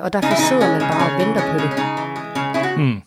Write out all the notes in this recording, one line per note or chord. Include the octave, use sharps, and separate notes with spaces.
C#3 D#4
E4
D#4
E3
G#3 C#4
C#3
D#4
C#3 C#4
E3
G#3 C#4
C#3
C#4
C#3 D#4
E3
G#3
C#3
C#3 E4
F#4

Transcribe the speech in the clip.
Og derfor sidder man bare og venter på det. Mm.